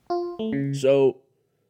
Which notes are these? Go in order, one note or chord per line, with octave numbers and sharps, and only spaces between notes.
F4
A3
C#3